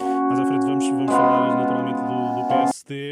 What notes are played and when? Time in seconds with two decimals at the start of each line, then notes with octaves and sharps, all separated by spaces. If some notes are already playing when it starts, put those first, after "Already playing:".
Already playing: A#3 C#4 F#4
1.08 G#3 B3 F4
2.49 C#3 F3 B3 F4